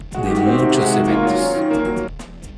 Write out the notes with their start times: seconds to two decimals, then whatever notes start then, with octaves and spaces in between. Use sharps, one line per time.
0.14 G#3 F#4
0.26 D#3 G4
0.37 F#4
0.46 C4 G4
0.60 C3 F#4
0.71 G4
0.77 G#3
0.82 F#4
0.92 D#3
1.08 A#3 F4
1.23 F#3
1.38 C#4
1.55 D#3
1.71 A#3
1.85 F#3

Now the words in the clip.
de muchos eventos.